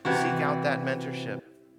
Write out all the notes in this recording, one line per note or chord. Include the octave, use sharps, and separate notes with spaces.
C3 E3 F#4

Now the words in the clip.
Seek out that mentorship